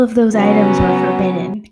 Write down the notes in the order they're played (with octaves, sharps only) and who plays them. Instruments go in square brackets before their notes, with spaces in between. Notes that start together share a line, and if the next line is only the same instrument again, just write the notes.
[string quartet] C#3 F#3 B3 C#4